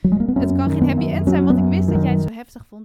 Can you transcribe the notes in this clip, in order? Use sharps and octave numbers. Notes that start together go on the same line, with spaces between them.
F#3
G#3
A#3
B3
F#2 C#4
D#3
B3
F#2
F#3 C#4
B3
F#2
D#3
F#3